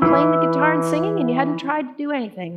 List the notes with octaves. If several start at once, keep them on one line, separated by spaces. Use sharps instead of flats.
E3 E4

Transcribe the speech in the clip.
playing the guitar, and singing, and you hadn't tried to do anything,